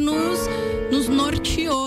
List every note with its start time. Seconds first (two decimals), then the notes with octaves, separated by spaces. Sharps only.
0.11 A#2 A3 D4 A#4
0.22 C#5
0.35 A#4
0.47 A4
1.06 F2 E3 A#3 E4